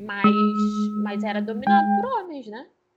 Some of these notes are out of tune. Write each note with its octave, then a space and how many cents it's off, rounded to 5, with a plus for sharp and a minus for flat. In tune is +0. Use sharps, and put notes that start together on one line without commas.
G#3 +15 E6 -40
G#3 +0 G5 +25